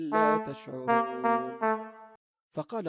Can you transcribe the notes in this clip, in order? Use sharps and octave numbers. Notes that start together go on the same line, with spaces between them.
A3
A#3
A#3
A3